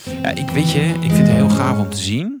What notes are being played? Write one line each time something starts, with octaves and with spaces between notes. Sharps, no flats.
C4
C4
E3
E3
E3
G#3
G#2
C#4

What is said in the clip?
ja. Ik weet je, ik vind het heel gaaf om te zien.